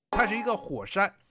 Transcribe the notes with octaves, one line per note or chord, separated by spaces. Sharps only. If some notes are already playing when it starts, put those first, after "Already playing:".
C#4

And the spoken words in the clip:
它是一个火山，